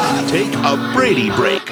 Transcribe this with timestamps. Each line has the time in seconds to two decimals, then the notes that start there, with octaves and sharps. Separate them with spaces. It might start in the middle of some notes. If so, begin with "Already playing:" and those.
Already playing: B4
0.10 C#3
0.53 A#2
0.98 G3
1.41 G3 C#5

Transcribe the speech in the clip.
take a Brady break.